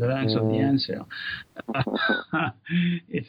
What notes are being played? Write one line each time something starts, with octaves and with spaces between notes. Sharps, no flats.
A2